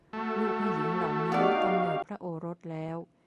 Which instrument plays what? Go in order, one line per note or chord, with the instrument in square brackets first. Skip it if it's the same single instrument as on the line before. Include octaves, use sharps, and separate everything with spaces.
[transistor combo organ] A3 [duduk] F#4
[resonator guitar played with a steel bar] B3 D5 [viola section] D#4 G4 F5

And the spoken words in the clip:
ลูกให้หญิงเหล่านั้นกำเนิดพระโอรสแล้ว